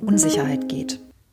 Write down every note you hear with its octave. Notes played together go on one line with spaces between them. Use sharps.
A3
D#4
D#4
G#4
C4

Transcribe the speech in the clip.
Unsicherheit geht.